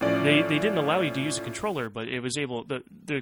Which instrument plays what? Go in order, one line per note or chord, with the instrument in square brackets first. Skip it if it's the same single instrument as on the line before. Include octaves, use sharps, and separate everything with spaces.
[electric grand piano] A2 F3 C#4 D5